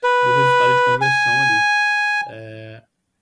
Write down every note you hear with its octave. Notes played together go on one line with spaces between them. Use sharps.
B4
G#5